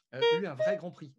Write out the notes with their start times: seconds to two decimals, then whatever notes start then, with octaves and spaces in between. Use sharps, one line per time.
0.22 A#4
0.59 D#5